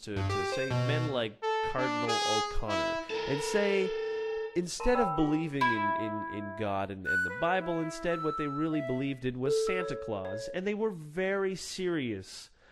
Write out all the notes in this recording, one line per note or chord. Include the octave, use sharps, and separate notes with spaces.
G2
G4
C5
B2
A4
D4
G#4
E4
A4 A#4
A#4 A5 A#5 C6
C5 C#5 G5 B5 E6
F4 G#4
E4
F#6
B4
E4
E6
E5
A4
E6
C#5
C#5